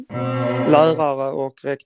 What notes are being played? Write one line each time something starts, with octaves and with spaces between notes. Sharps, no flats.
B2 C4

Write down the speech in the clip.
lärare och